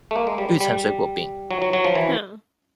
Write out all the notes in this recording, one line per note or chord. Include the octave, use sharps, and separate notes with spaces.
A3
A#3
G#3
G3
G3
G3
F#3
F#3
F#3
F3
E3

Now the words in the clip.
玉成水果冰，哼，嗯